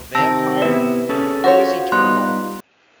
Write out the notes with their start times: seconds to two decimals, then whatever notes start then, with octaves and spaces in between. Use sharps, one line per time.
0.15 C3 D#3 C4 A5 E6 A#6
0.62 B3 E4 B4 E5
1.09 C#4 G#4 A4
1.44 F4 F#4 C5 C#5 F#5
1.92 G3 B3 D#4 C6 F#6